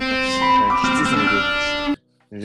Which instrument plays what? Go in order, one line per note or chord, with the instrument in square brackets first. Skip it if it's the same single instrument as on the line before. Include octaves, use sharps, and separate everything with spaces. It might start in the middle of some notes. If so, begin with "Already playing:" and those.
Already playing: [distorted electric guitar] C4
[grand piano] B5
D6
[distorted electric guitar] C4 [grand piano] F6
[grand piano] E6
[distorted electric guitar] C4
[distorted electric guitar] D4 [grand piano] E6
[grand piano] F6